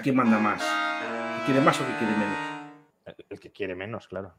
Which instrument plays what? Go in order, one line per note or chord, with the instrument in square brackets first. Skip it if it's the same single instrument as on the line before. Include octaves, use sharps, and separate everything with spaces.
[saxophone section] D2 B2 C#4
[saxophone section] A3 C#4 D#4 [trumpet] F5
[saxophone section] A#2 [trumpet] E4
[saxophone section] D3 D#3
[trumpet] A#5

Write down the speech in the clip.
¿quién manda más? ¿El que quiere más o el que quiere menos? El, el que quiere menos, claro.